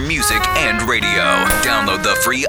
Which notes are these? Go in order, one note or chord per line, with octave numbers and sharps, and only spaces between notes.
G#4
G#4
F#4
F4
F4
C#4
D#4
C#4
D#4
C5